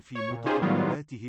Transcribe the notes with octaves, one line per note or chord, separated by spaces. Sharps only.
C#5 C#6
A#2
C#4 D#4 F4 G4 G#4 C5
A2 D#3 F#3 G3 B3 F4